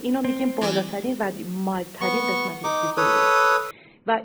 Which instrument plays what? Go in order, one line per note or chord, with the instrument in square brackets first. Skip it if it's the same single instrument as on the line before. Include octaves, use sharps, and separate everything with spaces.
[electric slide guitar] C4
[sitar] E3
[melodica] B3 C#6
D#4 D6
A4 B4 C#5 D#6